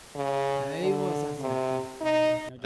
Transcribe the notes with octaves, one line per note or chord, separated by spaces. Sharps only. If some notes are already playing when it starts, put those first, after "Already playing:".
C#3
D3
C3
D#4